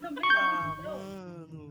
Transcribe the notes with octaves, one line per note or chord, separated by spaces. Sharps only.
C#6
G6
C#6